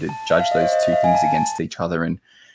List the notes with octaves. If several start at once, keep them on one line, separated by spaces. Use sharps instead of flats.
A5
E5
F5
D#5
C5
C#5
D#5
E5
F5
G#5
A5
A5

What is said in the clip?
to judge those two things against each other and